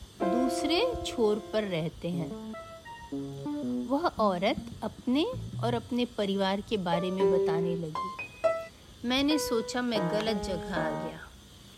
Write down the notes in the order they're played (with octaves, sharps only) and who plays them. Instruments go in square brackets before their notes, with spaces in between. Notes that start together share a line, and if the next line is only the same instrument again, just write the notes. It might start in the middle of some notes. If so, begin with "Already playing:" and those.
[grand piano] E4 F4 C5
[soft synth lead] C#3
A3
E5
A#5
C#3
D4
B2
[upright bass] G#3
A#3
F1
D4
A1
B2
F#2
[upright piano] D5
G3
C6
D#7
E5
[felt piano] B4
E3 F3 D#4 E4 A#4
G#3
D#2 D#4